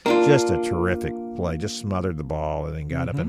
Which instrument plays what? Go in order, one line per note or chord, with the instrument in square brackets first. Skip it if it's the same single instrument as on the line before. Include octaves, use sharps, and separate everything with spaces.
[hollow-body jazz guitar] A#3 D4 F4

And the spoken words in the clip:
just a terrific play. Just smothered the ball and then got up and mm-hmm.